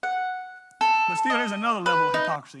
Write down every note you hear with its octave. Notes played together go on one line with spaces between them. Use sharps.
F#5
A4
D#5
B4
D#4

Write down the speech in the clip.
But still, there's another level of hypocrisy.